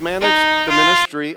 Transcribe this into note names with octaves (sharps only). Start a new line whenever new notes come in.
D#4
F4